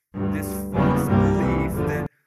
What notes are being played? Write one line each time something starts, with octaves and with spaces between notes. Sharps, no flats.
D2 G2
F#1 E2 C#3 G3 A#3 B3
C2 G2 F3 G3 A#3
C2 F2 E3
G1 E2 D3 F3